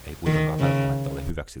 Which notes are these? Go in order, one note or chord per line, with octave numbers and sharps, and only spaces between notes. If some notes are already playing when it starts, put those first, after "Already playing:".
D#3
C#3